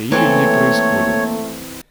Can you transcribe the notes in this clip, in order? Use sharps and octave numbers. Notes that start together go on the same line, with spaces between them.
E3 A3 A#3 C4 A4 C#5